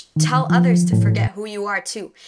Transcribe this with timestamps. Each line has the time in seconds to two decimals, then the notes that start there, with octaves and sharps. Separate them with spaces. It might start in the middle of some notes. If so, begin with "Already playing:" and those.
0.16 D#3
0.50 F3
0.93 A2